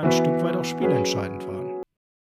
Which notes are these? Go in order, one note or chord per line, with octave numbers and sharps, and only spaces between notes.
E3 B3 F#4 B4
F#3 C#4 G#4 B4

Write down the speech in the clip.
ein Stück weit auch spielentscheidend waren.